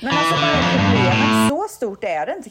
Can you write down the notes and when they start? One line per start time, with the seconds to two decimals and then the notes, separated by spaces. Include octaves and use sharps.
0.12 E3
0.37 D3
0.53 E2
0.62 F2
0.78 G2
0.95 B2
1.12 A2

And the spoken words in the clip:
Men alltså vad är problemet? Så stort är det inte.